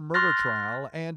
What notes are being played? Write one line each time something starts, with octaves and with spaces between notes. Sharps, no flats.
C6 F6 F#6 A6 A#6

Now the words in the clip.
murder trial and